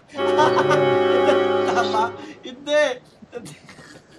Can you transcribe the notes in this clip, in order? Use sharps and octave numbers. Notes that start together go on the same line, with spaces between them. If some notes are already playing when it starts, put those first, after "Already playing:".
G#2 C#4 F#4 G4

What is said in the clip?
Oo. Tama. Hindi.